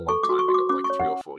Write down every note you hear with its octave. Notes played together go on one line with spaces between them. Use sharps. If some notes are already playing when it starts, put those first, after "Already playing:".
Already playing: B4
A4 C#6
D6
F#4
C#6
F#4
D6
C#4 D6
C#6
C#5
F#5